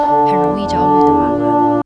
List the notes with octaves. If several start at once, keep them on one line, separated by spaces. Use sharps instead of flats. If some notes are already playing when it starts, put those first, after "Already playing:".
Already playing: D4
D3
D3
E2
E2
D3
D3
E2
A#2
A#2
A#2
A#2